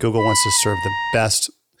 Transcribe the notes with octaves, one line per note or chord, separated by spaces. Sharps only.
B5
A#5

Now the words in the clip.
Google wants to serve the best